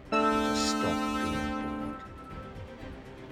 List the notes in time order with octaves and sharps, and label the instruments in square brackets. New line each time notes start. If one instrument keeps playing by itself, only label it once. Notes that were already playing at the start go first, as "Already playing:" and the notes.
[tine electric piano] A3 D4 [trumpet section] C4 [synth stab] E6